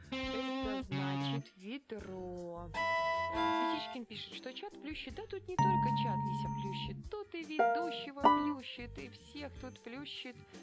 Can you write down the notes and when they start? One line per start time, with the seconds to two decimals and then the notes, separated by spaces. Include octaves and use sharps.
0.12 C4
0.92 C#3
2.74 E5 B5
3.32 A3 E4 F5
5.59 C#3 G#3 A3 A#5
7.59 A#4 F5
8.24 D4 B5